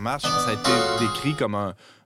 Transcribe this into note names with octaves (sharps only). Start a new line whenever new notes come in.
B3 D4 D5
C#4 F4 F#4 G#4 A4
G#4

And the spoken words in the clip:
March, ça a été décrit comme un